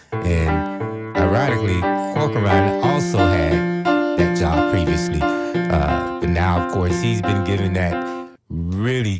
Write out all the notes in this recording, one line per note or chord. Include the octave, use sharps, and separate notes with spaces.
A2
G3 D4 G4
A2
G3 D4 G4
A2
G3 D4 G4
A2
G3 D4 G4
F3
D4 F4
F3
D4 F4
F3
D4 F4
F3
D4 F4
F3
C4 F4
F3
C4 F4
F3
C4 F4
F3
C4 F4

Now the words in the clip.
And ironically, Corcoran also had that job previously. Uh, but now, of course, he's been given that really